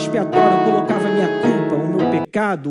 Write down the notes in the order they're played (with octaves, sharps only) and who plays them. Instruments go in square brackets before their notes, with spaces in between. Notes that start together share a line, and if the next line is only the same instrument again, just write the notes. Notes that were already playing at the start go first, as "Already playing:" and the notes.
Already playing: [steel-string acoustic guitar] D#3 F#3 A3 E4
[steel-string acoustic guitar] D#3 F#3 A3 E4 [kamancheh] F#4
[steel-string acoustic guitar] D#3 F#3 A3 E4 [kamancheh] G#4
[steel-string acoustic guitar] D#3 F#3 A3 E4
G#2 E3 B3 E4